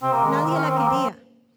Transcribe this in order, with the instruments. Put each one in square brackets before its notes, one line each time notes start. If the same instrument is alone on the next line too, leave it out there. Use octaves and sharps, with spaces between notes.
[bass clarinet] C3 [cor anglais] C4
[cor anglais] A#3
[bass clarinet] D#3 [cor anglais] G#3
[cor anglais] A#3
C4
C#4
C4
A#3
[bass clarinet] F3 [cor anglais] C4